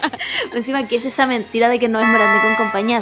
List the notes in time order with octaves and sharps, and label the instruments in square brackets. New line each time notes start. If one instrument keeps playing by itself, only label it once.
[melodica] E5 A5 C#6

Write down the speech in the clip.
Pero Encima, ¿qué es esa mentira de que no es Morande con compañía?